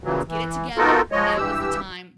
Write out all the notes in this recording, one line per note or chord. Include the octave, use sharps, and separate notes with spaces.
A#2 C#3 E3 F#3
E3
B3 D#4 F4 F#4 A4 A#4
F3 G#3 C#5 D#5
G2 E3 G4 E6